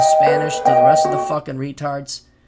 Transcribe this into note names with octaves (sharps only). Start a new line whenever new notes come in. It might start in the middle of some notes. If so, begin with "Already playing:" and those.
Already playing: D#5 G5
B4
D#5 G5
F#4